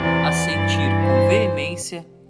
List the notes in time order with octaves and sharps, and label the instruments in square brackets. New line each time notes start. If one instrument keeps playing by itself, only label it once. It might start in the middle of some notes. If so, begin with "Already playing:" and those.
Already playing: [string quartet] E2 C3 E3 D5
G2 E3
C5